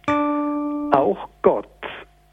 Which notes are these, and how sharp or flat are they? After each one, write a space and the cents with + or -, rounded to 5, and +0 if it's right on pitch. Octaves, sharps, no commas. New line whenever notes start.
D4 +0 D6 +0